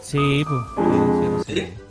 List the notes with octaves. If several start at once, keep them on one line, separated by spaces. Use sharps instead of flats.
D#6
D6
F2 F3 G#3 D4 G#5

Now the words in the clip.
Sí, pues, sí, sí, recibí.